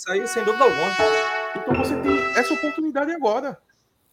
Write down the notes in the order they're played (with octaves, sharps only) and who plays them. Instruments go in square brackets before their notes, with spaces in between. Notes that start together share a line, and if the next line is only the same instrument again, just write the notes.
[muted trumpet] F#4
[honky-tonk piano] A4 E5 G#5
F1 E7
[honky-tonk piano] G4 E6 [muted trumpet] E5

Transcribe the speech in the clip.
saiu sem dúvida alguma. Então você tem essa oportunidade agora.